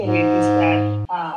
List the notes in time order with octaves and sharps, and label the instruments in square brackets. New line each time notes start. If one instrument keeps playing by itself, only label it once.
[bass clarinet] G#2